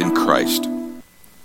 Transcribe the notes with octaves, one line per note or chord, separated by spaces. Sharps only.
B3 D4 E4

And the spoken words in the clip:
in Christ.